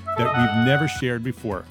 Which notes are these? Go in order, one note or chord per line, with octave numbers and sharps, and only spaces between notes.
E5
A4
D#5
F#5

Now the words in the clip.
that we've never shared before.